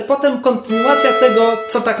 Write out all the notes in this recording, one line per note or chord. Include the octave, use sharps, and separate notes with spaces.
A4 E5